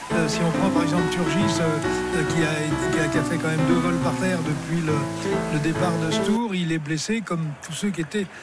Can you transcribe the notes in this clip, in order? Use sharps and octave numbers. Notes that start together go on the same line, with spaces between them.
A1 A3
A3
G2 E3 C4
D4
B1 F#4
E4
A2 E3
E4
B1 F#4
F#4
A2 E3
E4
C2 E4
F#4
E4
B2 D4
C2 C4
B3
C4
B2
A1
A2 E3
G3
A1 A3
A2 E3 A3
A3
G3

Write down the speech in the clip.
si on prend par exemple Turgis, qui, a été- qui, a, qui a fait quand même deux vols par terre depuis le, le départ de ce tour, il est blessé comme tous ceux qui étaient